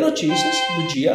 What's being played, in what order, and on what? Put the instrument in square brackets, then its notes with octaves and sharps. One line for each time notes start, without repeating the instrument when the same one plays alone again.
[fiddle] C5 [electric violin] G5